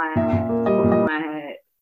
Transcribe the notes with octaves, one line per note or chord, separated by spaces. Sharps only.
A#2 E5
A#2
A#3
G3 D#5
A#2
D#5